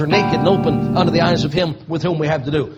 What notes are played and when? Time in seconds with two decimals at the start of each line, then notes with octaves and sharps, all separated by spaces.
0.11 D2 A#2 G3 F#5 G5 B5